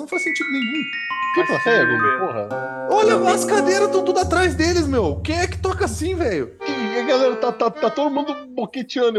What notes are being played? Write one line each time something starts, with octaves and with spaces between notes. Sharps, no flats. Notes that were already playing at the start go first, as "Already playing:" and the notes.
C#7
B6
F6
F7
D#7
A#6
C6
D#7
A6
A6
G6
D#6
C3
A#2
C#4
G1 E2 G2 F3
G4 A#4
A3
D#4
D5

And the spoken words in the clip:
não faz sentido nenhum. Que Faz plateia, Vini? mesmo. Porra. Olha, Não, tem- as cadeiras estão tudo atrás deles, meu. Quem é que toca assim, velho? E a galera tá, tá, tá todo mundo boqueteando